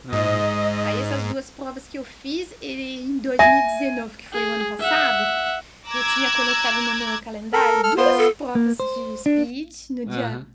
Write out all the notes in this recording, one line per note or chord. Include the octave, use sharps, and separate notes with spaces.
G#2 D#5
E5 G#5
G#4
E5 F#5
A#5 D6 E6 F#6 G#6
A4 A#4
A4 F6
B3 F4 C5 C6
A4
A#3
C5
D4